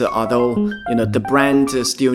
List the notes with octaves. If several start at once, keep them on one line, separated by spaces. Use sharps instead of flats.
C#6
E5
C6
G#3
G6
F5
G#2
G5
E5
G#4
D6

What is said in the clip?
uh, although you know the brand still